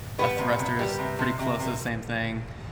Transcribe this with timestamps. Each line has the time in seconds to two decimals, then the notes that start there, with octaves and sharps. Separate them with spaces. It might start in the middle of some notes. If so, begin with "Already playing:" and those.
0.18 G3 B3 B4
0.39 C3
0.59 C3
0.79 G3
0.99 C3
1.19 C3
1.39 C3
1.59 C3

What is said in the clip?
A thruster is pretty close to the same thing.